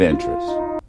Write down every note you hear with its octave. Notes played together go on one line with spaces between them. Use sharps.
F4
D#4
D#4